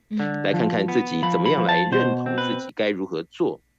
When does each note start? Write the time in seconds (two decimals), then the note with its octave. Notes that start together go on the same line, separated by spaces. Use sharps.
0.20 D3
0.54 F3
0.88 B3
1.23 F3 B5
1.46 B5
1.58 F3
1.69 A5
1.92 B2 C5
2.26 C4
2.38 B4